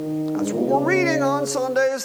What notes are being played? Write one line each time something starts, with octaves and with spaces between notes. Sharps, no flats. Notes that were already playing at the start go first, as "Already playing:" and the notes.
Already playing: D#3
G2
G#2
A#2
B2
C#3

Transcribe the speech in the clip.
That's what we're reading on Sundays.